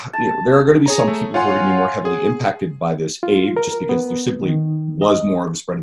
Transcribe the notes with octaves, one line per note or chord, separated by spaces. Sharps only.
A5
G#4 C#5 A#5
A3
F4 C#5 F#5 G#5 C6
G#4
F4
A#4
B3
D#3
D#5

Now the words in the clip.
you know, there are going to be some people who are going to be more heavily impacted by this, A, just because there simply was more of a spread of